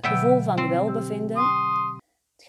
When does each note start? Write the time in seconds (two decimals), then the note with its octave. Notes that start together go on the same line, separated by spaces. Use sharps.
0.03 B2 D3 F#3 B3 E5 G5
0.57 C4
0.88 G4 E6
1.37 G5 C6 D#6